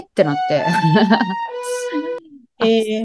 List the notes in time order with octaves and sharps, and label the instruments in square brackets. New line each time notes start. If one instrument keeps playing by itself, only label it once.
[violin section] F#5
A5
A#5
B4